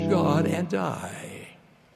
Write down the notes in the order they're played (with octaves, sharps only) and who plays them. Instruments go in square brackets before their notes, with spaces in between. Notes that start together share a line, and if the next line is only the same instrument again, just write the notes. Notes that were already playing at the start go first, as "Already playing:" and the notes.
Already playing: [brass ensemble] G2 E3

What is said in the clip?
God and die.